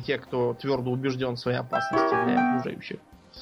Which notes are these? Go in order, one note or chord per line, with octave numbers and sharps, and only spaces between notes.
E5 G5
E4 G4 A#4 C#5
G4 G#5
B3
G5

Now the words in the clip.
тех, кто твердо убежден в своей опасности для окружающих.